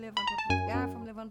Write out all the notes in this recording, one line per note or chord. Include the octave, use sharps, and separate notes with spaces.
B5
A#5
A5
F#2 G#5
F#2